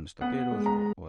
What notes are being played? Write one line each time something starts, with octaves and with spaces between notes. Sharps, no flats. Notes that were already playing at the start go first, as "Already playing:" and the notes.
B3 F#5
G#3
A#5